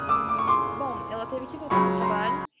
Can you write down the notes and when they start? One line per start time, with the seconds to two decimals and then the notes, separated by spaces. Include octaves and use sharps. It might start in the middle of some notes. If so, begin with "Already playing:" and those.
Already playing: F1 E2 C#3 D#6 F6 F#6
0.09 D6 E6
0.29 D6
0.39 C#6
0.47 C6 D6
1.70 C#2 C#3 F#3 B5 C#6
2.01 A#5 C6
2.23 B5